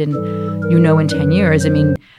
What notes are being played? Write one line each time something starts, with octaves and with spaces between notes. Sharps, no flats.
G#2 E3 G3 A4
A#4
F#2 D#3 F#3 B4
C5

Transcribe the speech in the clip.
And you know, in 10 years, I mean,